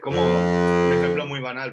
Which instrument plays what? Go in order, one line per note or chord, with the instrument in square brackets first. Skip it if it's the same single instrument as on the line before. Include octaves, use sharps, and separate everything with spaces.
[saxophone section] F2